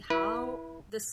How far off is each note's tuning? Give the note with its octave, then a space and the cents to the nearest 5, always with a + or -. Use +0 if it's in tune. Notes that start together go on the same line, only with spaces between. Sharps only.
E4 +0 B4 -30